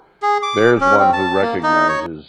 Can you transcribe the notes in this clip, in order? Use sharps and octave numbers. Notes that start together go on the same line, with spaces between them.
G#4
D6
C#4
C4
A5
A#3
D#4
C#5